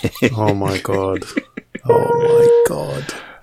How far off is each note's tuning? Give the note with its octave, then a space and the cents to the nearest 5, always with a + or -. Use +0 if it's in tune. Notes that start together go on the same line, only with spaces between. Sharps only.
A#4 +20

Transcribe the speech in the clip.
oh my god. Oh my god.